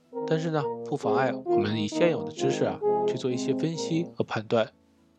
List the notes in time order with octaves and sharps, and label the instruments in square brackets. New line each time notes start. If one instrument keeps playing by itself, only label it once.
[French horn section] D#3 C4 A#4
A#2 A#3 A#4
C3 G#3 C4 G#4
D#3 A#3 F4
D#3 A#3 D#4
D#3 G#3 C4 F4
C3 F3 G#3 G#4
C3 G#3 C4
A#2 G#3 C4 A#4